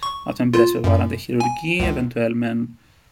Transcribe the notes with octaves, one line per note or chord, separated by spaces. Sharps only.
C#6
F4
F#2
G#5
C#2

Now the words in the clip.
att en bröstbevarande kirurgi, eventuellt med en